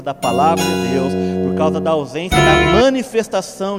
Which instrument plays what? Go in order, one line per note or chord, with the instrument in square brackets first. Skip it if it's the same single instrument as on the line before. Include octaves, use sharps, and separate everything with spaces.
[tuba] F#2 [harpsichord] F5
[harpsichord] B4 F5 G#5
[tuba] F#1 [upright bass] D2 [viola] E4 F4 [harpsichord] F#5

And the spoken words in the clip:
da palavra de Deus, por causa da ausência da manifestação